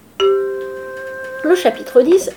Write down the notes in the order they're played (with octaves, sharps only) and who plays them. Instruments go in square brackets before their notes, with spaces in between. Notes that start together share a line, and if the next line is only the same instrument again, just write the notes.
[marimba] G4 [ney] C5